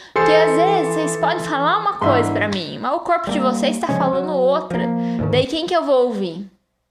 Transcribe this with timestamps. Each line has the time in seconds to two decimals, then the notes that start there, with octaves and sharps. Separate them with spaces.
0.16 E3 G#4 A4 C5 C6 C#7
2.01 G#2 E3 D4 E4 E5 C6
3.27 G3 A3 A#3
3.89 C#3 F3 G#3 C#4
4.13 F#3
4.71 F3 A#3
5.19 D2 G#2 D#3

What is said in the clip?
Porque às vezes vocês podem falar uma coisa para mim, mas o corpo de vocês está falando outra. Daí quem que eu vou ouvir?